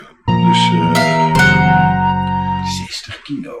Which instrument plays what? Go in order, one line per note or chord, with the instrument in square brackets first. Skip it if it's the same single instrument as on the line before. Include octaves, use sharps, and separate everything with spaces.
[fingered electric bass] A#2 F3 [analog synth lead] A#5
[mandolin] E5 F5
[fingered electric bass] F#1 C#3 F#3 [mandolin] C5 F#5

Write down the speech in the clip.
Ja. Dus ehm, 60 kilo.